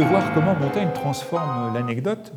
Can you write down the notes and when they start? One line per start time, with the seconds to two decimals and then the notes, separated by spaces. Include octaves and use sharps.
0.01 D#1 G#1 D#2 A#3 G5 C#7
0.60 B3 C4 G#4 C5
0.94 C4 G5
1.34 F#5 A#5 C6 D#6